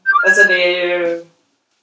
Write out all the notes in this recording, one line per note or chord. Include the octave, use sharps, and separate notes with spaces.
G6
D6
F6
G#6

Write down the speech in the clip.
Alltså det är ju,